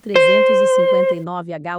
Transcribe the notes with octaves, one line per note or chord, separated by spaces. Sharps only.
C5